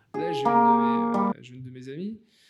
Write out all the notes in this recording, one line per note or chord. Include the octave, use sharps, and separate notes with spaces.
G#4
A#3
G3